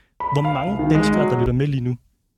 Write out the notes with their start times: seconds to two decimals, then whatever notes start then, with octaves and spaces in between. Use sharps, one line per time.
0.20 B5
0.45 F5
0.67 C2
0.79 D#3
0.95 G#3
1.14 F#3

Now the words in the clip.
hvor mange danskere, der lytter med lige nu,